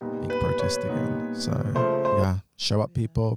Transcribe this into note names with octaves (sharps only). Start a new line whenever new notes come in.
A#2 G3 B3 D#4
B4
C#5
A#2 G3 B3 D#4
C#3 F3 A3 C5
C5